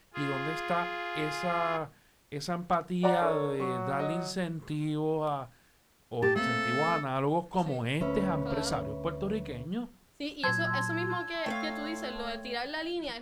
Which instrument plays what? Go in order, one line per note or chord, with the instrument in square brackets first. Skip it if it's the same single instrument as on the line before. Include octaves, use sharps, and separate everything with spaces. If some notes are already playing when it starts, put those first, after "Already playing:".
[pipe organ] F4 G#4
[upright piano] D5 A#5 [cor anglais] F#5
[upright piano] D4 A4 A#4 [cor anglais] C#5
[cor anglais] F#3 [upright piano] C#6
[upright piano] D#5
[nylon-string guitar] G4 [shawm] A5
[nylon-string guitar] A3 A#3 C4 [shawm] A4
[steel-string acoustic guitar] D2 C#4 B4 E5
[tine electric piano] A#2 F#3 [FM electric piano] A5 C6 E6 [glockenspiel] G#6
[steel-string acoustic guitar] A3 C#5 F5 [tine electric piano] G5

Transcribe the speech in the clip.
¿Y dónde está esa, esa empatía de darle incentivos a, o incentivos análogos como Sí, este a claro. empresarios puertorriqueños? Sí, y eso, eso mismo que, que tú dices, lo de tirar la línea, es